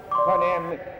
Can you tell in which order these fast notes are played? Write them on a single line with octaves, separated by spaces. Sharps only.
D6 C6 D5